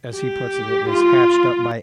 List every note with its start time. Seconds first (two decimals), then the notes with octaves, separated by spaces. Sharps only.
0.15 G4
0.89 F4